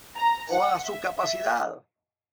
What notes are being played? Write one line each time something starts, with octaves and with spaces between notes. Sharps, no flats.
A#5
F#5
E5
E5